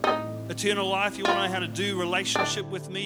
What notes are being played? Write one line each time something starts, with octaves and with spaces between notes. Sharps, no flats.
D#4
F4
D4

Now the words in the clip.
eternal life? You want to know how to do relationship with me?